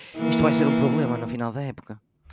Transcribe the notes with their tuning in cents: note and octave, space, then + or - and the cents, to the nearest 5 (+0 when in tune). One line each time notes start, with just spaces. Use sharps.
E3 -15 A#3 +0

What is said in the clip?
isto vai ser um problema no final da época.